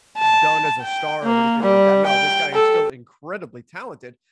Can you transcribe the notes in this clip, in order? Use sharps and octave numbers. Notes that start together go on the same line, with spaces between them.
A5
G5
A#3
G3
G5
A4